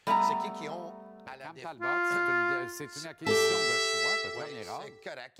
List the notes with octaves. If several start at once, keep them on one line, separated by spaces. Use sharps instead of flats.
G3 A3 B3 F5 A#5
F4
G4 A4 E5 A5